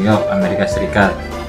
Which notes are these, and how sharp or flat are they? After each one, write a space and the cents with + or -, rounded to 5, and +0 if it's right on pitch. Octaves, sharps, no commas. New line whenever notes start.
D5 +45